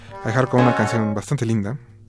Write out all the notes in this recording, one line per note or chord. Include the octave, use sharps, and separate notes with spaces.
G3
C#4 F#4 A4 C5 C#5 D#5 G#5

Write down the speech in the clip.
dejar con una canción bastante linda.